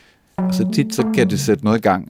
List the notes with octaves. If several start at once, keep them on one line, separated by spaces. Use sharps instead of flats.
F#3
A3
A3
F#3
C#3